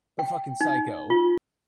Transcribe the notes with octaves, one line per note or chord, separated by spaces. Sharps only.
G5
D#4
F4